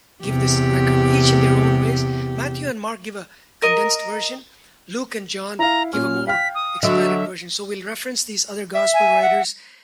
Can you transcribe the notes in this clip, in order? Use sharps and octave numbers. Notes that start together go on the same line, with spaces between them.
E2 C3 G4
A#4 D#5
E4 F5 A#5
A#2 C#4 F6
F5 G5 F6 B6
D#6
D3 F#3 D#5 E5
E5
G#5
F#5